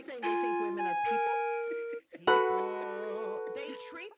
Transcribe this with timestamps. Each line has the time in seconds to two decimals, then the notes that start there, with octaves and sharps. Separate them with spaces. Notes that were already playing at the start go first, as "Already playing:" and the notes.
0.23 F4 G#5
0.79 G#5
1.05 A#4
2.27 F#4 A4 B4 F#5 B5